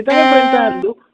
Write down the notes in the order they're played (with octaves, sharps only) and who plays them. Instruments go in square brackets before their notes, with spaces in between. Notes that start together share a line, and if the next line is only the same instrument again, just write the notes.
[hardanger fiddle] C4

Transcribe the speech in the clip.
están enfrentando